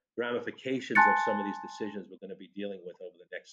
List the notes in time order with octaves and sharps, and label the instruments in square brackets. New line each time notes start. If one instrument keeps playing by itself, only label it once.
[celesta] G#5 A5 C6 F#6 A6 C#7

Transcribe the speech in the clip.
ramifications of some of these decisions we're going to be dealing with over the next